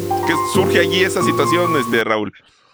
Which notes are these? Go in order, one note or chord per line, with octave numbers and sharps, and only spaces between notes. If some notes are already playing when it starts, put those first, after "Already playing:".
Already playing: G2 F3
G5
A#5
C6
G2 F3
A#2 F3 C#6
C6
C#6
A#2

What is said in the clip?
surge allí esa situación, este, Raúl?